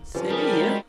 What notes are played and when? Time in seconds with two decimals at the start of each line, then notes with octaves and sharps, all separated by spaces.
0.15 G2 F3 C#4 C#5
0.30 G3 A3 G#4 A#4
0.53 F#3 G#3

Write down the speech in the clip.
Seria.